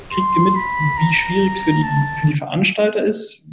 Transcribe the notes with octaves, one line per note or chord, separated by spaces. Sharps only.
C6
B5
A#5
A5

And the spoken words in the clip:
Kriegt ihr mit, wie schwierig es für die, für die Veranstalter ist?